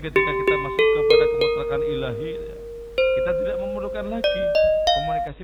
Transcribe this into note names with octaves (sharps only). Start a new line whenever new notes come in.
G4
G4
A4
A#4
A#4
C5
D5
D#5
F5